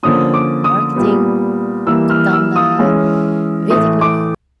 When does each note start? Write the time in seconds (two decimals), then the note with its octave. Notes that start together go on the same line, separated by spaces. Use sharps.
0.03 D3 F3 A#3 C#4 D#6
0.34 D6
0.64 D#6
0.95 A#2 G3 B3
1.87 E3 G3 A#3 E6
2.10 F6
2.33 E6
2.56 D#6
2.79 E3 G#3 C#4
3.70 A2 E3 A3 D#6
4.01 D6